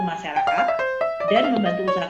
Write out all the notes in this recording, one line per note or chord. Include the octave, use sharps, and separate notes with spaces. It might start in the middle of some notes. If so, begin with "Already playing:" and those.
Already playing: G#5
G5
F5
F5
E5
C5
E5
D5
D#5
E5
F5
D#5
C#5